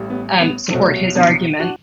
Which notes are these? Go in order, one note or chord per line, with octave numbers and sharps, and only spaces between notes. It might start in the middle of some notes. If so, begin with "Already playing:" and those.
Already playing: A1 A2 G3
B3
B3
C2 B2 F#3 A3 C4
B3 D4
D4 F#4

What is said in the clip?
um, support his argument.